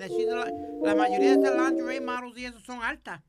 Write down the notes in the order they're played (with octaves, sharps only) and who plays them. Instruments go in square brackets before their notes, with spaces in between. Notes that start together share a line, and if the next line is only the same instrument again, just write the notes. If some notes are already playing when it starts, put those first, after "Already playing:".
Already playing: [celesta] A#4
[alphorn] F4 [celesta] A4
[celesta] F5
D4
A#4
[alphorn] D#4 [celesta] B4
[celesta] F#5
[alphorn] C#4 [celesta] G4
[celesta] D#5
E4
C#5
A#4